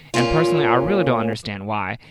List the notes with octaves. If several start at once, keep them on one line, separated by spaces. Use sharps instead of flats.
A#2 A#3 C#4 F4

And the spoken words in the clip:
And personally, I really don't understand why.